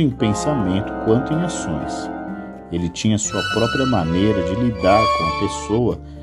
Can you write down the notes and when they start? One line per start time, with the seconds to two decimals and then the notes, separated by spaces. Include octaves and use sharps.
0.19 F3 G#3
0.64 A2 F#3 C4 D#4 F5 F#5
3.30 E6 F#6
4.01 B4 C#5
4.80 D5 C#6 D7
5.26 A4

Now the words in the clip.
em pensamento quanto em ações. Ele tinha sua própria maneira de lidar com a pessoa